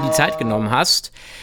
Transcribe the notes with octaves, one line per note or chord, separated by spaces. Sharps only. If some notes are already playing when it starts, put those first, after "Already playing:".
Already playing: D#3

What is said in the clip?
die Zeit genommen hast.